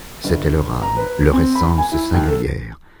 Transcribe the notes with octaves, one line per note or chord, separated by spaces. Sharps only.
G1
A#5
B4
C4
B5
G#5
E4
D#2
A4